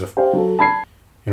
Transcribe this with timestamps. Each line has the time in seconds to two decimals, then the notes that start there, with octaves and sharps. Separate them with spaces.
0.17 G4 C5 F5
0.33 F#3 A4
0.59 A5 B5 G#6 C7